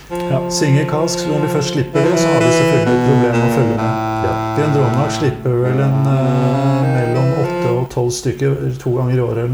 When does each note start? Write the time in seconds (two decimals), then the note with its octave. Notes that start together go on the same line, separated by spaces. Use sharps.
0.11 F3
1.94 E3
2.05 F3
2.13 E3
2.40 E3
2.86 B2
3.33 A#2
3.77 A2
5.61 G#2
5.91 A2
6.11 C3
6.22 B2
6.53 C#3
6.83 D#3
7.14 E3
7.44 F3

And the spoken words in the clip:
Single casks, Når du først slipper det, så har du selvfølgelig et problem å følge med. Ja. Grendronach slipper vel en uh, mellom 8 og 12 stykker to ganger i året eller